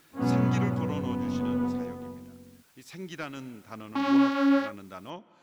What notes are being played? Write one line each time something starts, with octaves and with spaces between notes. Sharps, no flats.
E2 G#2 B2 F#3 B3 C#4
F#1 B3
C#4